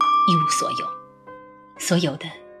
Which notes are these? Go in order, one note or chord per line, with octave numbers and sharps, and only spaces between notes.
D6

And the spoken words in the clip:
一无所有，所有的